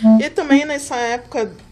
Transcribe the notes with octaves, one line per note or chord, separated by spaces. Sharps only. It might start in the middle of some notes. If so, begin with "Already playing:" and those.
A3
C#4